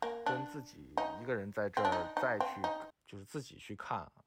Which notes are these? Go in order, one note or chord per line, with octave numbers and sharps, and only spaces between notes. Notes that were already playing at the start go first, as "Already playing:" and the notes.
A#3
D4
D#4
C4
D4
D#4
D#4
C4
D#4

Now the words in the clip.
跟自己一个人在这儿再去就是自己去看，